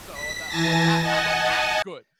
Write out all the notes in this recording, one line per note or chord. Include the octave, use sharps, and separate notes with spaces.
B6
E3 G#5 A5 A6 A#6
D#5 F#5 G#5 A5